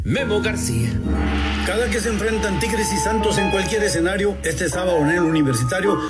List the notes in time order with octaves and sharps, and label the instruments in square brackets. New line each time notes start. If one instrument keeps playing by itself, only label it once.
[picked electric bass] E2 [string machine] A2 G#3 [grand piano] A#4
[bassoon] A4
[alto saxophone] G#3
G#5
C#5
[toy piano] E4 C#5 F5 B5
D5 E5 G5 A5
D#4 D#6
D#6
D#4 E4 A4 C5 C6 D6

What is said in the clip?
Memo García. Cada que se enfrentan Tigres y Santos en cualquier escenario, este sábado en el Universitario,